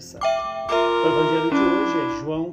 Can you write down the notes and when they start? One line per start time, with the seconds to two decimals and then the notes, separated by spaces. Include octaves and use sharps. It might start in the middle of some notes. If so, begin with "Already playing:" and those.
0.21 E5 G5 D6
0.69 F4 A#4 E5 D6
1.52 C#4 D4 E4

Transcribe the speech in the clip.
Santo. O evangelho de hoje é João,